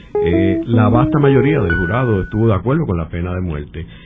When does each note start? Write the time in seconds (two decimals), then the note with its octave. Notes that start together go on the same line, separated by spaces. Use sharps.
0.15 G#4
0.33 E4
0.73 B3
0.95 D#4
1.23 G#4
1.70 F#6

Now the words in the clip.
eh, la vasta mayoría del jurado estuvo de acuerdo con la pena de muerte